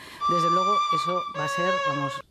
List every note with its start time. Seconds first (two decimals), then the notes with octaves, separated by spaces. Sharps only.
0.22 D6
1.36 C#5